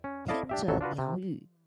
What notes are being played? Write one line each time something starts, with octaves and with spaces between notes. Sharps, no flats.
C#4
E4 A4 D5 D#5 F5
D4 G4 E5
A1 F2 F#3 A4
D4 F4 F#4 B4
C3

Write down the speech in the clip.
听着鸟语，